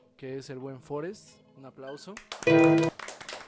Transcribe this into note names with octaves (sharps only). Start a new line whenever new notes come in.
D#3 E4 B4